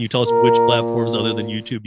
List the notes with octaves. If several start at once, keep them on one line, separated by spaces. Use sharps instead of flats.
A#2 A#3 A#4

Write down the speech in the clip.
you tell us which platforms other than YouTube